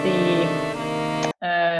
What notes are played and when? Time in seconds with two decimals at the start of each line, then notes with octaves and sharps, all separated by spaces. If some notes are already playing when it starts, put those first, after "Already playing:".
Already playing: C3 D#3 A3 D4
0.77 C3 D#3 A#3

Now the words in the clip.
the